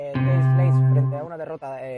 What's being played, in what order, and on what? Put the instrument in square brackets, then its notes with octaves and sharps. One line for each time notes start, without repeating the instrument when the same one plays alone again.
[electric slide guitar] C3